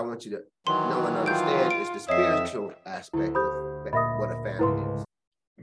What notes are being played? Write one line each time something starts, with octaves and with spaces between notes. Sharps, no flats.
D#3 E3 F#3 C6
F4 G5 G6 D7
D7
F2 C#5 D#5 E5 C7
D2 E4 A4
G4 C5 B5 D#6 G6
A#2 D#5 E5 B5 D#6 A#6
C#2 G#2 A3 E4 B4 C6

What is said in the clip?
want you to know and understand is the spiritual aspect of what a famine is.